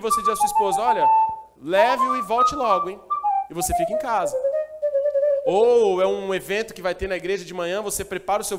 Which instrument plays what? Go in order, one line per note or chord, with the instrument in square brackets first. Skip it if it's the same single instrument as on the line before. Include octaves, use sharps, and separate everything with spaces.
[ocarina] D6
D6
G#5
A5
G5
A5
A5
A#5
B5
C6
D6
D#6
C#6
D6
D6
G#5
G5
F#5
F5
E5
D#5
D5
C5
C#5
D#5
D5
C#5
D5
C#5
D5
C#5
C5
B4
A#4
B4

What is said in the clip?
você diz à sua esposa: olha, leve-o e volte logo, hein? E você fica em casa. Ou é um evento que vai ter na igreja de manhã, você prepara o seu